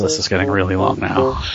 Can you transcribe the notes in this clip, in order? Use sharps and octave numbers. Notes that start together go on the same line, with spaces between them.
D#3
C#3
C3
C3